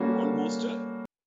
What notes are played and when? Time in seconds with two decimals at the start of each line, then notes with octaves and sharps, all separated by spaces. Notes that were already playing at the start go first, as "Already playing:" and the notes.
Already playing: G3 A#3 C#4 F#4 A4